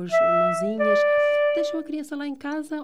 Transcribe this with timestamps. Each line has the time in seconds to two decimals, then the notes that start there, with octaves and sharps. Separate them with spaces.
0.12 E5
0.80 D5